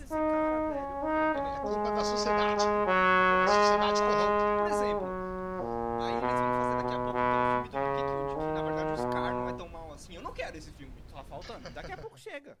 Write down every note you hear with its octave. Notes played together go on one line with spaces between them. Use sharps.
D#4
C#4
D#4
C#4
G#3
G#3
G#3
F#3
G#3
G#3
G#3
F#3
A#2
B2
B2
B2
C#3
D#3
B2